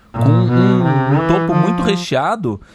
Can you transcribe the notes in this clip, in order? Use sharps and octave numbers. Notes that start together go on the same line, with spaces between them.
A#2
B2
C3
E3
F3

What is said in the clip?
com um, um topo muito recheado